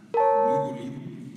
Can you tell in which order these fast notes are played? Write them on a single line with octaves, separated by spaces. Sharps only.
A#4 A5 C#5